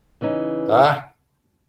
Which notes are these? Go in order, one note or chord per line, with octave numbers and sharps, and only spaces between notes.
C#3 E3 C#4 D#4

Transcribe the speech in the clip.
Tá?